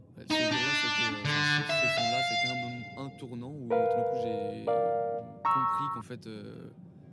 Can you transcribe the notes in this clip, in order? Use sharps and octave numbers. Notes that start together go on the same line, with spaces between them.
D#4
D4
D3
E5
F5
A#4 B4 F5
A#4 D5 F5
A#5 C#6 E6